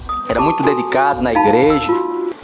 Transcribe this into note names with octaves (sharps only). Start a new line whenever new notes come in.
D#6
G4 A5 D6
F#4 A4 G#5
D#4 F5 A5 B5
E6
F4 F#4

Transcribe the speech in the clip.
Era muito dedicado na igreja.